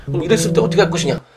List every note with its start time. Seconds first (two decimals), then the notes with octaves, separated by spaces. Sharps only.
0.08 C#3
0.14 D3
0.29 E3
0.44 F#3
0.59 F#3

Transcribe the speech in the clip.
그럼 이랬을 때 어떻게 할 것이냐?